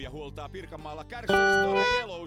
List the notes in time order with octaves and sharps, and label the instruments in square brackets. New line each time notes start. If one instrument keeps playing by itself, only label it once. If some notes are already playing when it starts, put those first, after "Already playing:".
[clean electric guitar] G3 G4 [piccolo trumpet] F#6
[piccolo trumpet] B4